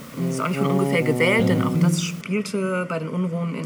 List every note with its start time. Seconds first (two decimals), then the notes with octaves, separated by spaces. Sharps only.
0.18 C3
0.54 C#3
0.99 B2
1.39 A2 F#3 C4
1.74 D#3 F3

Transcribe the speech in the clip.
Und ist auch nicht von ungefähr gewählt, denn auch das spielte bei den Unruhen in